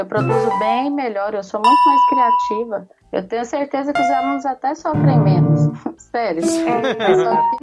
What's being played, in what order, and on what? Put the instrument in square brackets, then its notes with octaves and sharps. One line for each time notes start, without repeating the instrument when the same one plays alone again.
[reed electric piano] C3 E6 [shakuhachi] F4
[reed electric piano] A4 B4 [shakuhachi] G5
[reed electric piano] B5
[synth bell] B5
[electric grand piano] F5
[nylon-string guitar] A#2 D3 D#3
[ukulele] E4
A4
F#4
A#5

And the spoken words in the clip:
eu produzo bem melhor, eu sou muito mais criativa. Eu tenho certeza que os alunos até sofrem menos. Sério. É, que